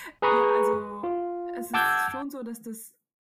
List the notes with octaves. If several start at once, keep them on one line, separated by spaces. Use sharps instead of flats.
G#4 B4 A#5 B5 C#6 D#6
F4
F#5 A5 D6 E6 G6 G#6